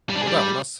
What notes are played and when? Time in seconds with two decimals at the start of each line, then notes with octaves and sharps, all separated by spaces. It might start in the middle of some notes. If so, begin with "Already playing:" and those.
0.10 G3
0.15 D4
0.21 G#4
0.27 G3